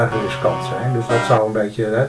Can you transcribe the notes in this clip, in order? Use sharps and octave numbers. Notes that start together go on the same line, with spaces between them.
C3 F#3 D6
G3 D4 D5 D#5 F5